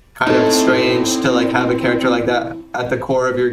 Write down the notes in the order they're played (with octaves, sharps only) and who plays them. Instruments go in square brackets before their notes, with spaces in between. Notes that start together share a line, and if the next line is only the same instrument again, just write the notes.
[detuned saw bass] C4 [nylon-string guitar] D#4 A4 [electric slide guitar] E4 C#5 A5